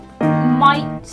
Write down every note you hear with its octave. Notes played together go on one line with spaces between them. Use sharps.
D#3 A#3 D#5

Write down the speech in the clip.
might